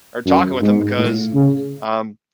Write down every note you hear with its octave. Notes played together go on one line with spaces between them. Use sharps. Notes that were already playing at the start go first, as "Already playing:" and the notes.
F#2
G#2
A2
C#3